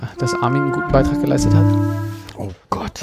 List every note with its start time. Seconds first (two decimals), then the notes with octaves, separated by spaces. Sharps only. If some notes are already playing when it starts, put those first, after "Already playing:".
0.16 F4
0.89 F3 D4 E4
1.38 G#2 F#3 E4